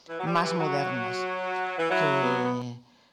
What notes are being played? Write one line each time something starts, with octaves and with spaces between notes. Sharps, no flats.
E3
F#3
G3 G4
E3
F#3 F#4
E3
F#3 E4
B3